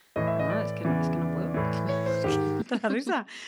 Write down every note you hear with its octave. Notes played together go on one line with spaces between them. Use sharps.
A2 E3 D#5
E5
D#5
D5
E2 C#3 E3
A2 E3
C#5
C5
G#2 D#3 G4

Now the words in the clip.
perdonad, es que no, es que no puedo, es que me entra la risa,